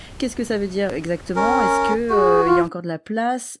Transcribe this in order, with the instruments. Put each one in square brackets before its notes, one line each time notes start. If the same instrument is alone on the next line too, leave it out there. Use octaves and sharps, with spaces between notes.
[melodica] C#4 A#4
[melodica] F#4 [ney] G#4
[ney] F4